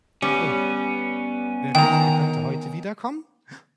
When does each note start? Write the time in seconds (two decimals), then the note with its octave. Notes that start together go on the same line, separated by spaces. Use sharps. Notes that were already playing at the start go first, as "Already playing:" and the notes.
0.22 G3 B3 C#4
1.75 D#3 G5 A#5